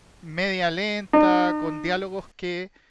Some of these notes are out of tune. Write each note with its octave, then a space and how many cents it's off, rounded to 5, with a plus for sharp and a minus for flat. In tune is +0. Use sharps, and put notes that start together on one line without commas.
D#4 -40